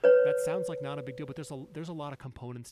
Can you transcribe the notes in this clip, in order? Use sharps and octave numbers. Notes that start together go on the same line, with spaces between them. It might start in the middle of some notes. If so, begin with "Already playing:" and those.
B4 C#5